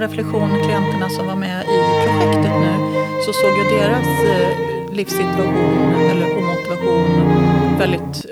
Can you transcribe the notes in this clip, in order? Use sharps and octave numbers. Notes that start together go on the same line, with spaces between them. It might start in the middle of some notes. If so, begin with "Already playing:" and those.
Already playing: G#2 D#3
A#4
G#2 D#3 A#4
C5
C5
F2 D3 C5
A#4
F2 C3 D#3 G4
G#4
A#4
C5
F2 D3 A#4
G#4